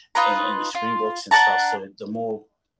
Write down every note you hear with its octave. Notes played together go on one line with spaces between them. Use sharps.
D#4 F4 B4 A#5
F4
D4 F#5 A5 A#5